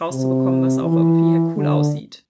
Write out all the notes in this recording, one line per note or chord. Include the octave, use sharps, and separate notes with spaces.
C3
E3
D3